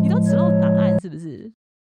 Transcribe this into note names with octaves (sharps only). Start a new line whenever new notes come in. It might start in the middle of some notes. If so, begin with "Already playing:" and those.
Already playing: A2 F3 G#3
C#5